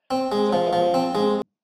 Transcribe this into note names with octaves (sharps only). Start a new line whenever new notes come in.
C4
G#3
F3
F3
C4
G#3